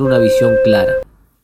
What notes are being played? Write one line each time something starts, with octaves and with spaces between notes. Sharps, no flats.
C5